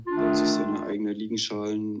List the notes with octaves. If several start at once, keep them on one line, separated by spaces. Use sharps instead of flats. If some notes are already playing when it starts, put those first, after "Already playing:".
D#3 A3 D4 F4